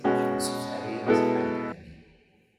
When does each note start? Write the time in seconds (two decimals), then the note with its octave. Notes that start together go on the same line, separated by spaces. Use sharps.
0.04 B2 G#3 C#4 F#4
1.07 B2 G#3 B3 E4 A4